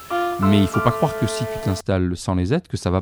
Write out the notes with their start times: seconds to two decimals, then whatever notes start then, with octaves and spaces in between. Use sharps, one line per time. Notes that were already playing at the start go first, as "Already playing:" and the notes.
Already playing: E6
0.10 F4 D6 F6
0.42 A3 C6 E6
0.73 A3 D6 F6